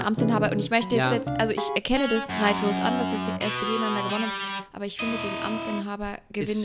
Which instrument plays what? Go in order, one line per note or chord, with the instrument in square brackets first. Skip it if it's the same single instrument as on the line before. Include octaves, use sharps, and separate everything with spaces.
[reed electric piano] C3 E3 C#4 D4 G#4 B4
F#3 B5
C#4 D#4 C5
C#2 C3 D4 F5
G4 G#4 F5 G#5 B5 C#6
[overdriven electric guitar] C#4
F#2
B2
G3
E4 D#5